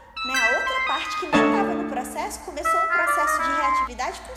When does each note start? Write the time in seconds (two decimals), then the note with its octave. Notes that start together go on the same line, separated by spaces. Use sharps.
0.16 E6
0.34 G6 B6
0.66 C6
0.87 D#6
1.33 A3 D4 C#5 D#5 A5
2.65 E5
2.91 F4
3.07 D5
3.27 D#5
3.39 E4
3.63 C6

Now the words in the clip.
né? A outra parte que nem estava no processo começou um processo de reatividade com o